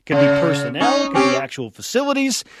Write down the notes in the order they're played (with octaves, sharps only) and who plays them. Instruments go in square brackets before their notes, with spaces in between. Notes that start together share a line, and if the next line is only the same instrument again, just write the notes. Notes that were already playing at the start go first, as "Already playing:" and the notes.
[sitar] C#3
C#4 D#4
C4 C#4 G4